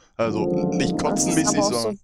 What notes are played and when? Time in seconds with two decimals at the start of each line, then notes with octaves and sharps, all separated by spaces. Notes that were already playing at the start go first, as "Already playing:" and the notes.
0.22 G#1 F#2 D3 F3
0.90 F#1 F2 D#3 A#3 D#4